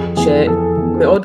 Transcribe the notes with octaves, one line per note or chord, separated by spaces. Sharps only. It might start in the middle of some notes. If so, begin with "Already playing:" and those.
Already playing: F2 G#4
E3 B3 G#4
F2 A4
E3 B3